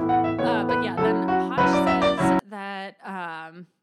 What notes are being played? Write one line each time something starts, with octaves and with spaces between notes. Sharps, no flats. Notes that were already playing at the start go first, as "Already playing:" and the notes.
Already playing: A2 E3 B3 E4
F#5
E5
A2 E3 B3 E4 C#5
B4
F#3 C#4 E4 A4
F#4
F#3 C#4 E4 B4
D5
E5
D5
F#3 C#4 E4